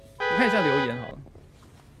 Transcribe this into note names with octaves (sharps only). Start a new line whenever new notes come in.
G#4 B4 G5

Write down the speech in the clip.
我看一下留言好了，